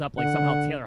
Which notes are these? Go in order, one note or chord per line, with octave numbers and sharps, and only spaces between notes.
D3 F#5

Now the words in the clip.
up like somehow Taylor